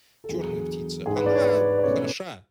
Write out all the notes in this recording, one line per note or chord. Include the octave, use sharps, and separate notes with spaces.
A4
E2 D3 F#3 G#4
G#2 G#3 D4 G#4
B4
D5
C#5
B4
D5
B2 A3 C#4 C#5